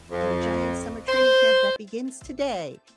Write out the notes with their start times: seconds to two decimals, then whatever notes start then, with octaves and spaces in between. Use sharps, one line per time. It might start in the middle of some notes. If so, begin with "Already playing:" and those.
0.11 F2
1.07 C5